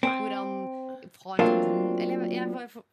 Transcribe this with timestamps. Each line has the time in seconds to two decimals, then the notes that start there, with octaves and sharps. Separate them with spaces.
0.03 C4
1.39 F#3 A3 A#3 C4 D4 F4